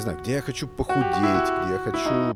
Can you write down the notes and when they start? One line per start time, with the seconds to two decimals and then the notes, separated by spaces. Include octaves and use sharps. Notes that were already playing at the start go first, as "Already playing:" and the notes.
Already playing: F#4
0.89 F#4
1.01 G4
1.13 F#4
1.23 E4
1.34 F#4
1.94 E4
2.05 D#4